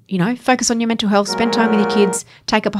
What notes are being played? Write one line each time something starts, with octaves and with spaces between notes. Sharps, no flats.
A#1 A#2 F#3 G#3 A#4